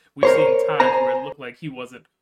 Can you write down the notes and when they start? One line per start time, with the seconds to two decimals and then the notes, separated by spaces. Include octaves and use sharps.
0.23 A#4 C5 C#5
0.80 C5 G#5 A#5